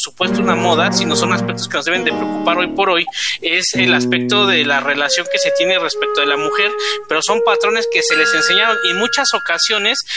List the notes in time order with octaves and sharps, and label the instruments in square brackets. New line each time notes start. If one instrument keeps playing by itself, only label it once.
[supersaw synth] A#2 F#3 G3 A#3
[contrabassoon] B2 [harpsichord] A#3
[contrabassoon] D#2 [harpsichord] G3 G#3
[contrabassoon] D#1
[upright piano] B2
[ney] C5
C#5
G#4
[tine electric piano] A#4
[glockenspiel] F6 G#6 F7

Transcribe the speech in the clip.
supuesto una moda, sino son aspectos que nos deben de preocupar hoy por hoy, es el aspecto de la relación que se tiene respecto de la mujer, pero son patrones que se les enseñaron en muchas ocasiones